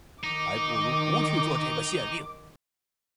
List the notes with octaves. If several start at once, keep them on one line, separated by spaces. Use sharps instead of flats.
D#3 D#4 D6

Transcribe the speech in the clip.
还不如不去做这个县令。